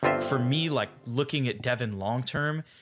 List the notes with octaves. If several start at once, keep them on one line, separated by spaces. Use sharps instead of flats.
G1 G2 C4 F4 C5 E5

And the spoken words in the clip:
For me, like looking at Devin long term,